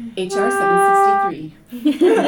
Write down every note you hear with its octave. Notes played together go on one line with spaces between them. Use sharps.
G4